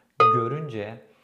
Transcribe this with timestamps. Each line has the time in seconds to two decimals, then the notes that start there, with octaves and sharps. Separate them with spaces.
0.20 A4